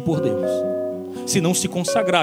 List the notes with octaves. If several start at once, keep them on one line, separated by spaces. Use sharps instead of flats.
C#4 F#4 C5
D#5
C#5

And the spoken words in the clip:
por Deus. Se não se consagrar.